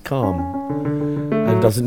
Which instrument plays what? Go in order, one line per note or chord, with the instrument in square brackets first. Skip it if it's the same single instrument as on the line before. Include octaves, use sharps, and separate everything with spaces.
[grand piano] C#4
C#4
C#4
D3
D3
D3
D3
A3
F#3